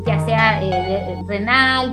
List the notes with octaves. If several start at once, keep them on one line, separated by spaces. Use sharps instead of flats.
D#3
G#5
F#5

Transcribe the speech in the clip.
ya sea eh, renal,